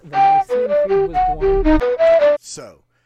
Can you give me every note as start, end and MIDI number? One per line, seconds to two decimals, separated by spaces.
0.15 0.40 79
0.50 0.66 71
0.69 0.85 74
0.89 1.05 67
1.14 1.32 78
1.41 1.63 67
1.64 1.75 63
1.81 1.94 71
1.98 2.20 76
2.20 2.30 74